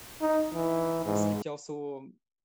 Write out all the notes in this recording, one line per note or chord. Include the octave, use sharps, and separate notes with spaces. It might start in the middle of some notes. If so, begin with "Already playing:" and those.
D#4
E3
G#2